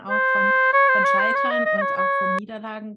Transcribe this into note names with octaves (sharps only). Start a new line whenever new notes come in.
C5
C#5
C5
C#5
C5
C#5
D#5
D#5
D#5
C#5
C#5